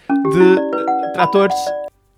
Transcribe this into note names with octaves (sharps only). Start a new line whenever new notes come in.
C#4
G4
E4
D5
B4
F#5
D5
B5
D5
F#5
D5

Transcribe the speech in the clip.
de uh, tratores,